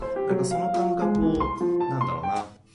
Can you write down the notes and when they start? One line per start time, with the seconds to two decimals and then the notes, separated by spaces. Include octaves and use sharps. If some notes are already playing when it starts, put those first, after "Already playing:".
0.02 C5
0.16 G4
0.30 F#3
0.51 F5
0.73 F4
1.01 G#3
1.22 E3
1.40 C6
1.61 F3
1.80 A5
2.01 C6
2.23 G5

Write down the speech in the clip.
なんかその感覚を、なんだろうな、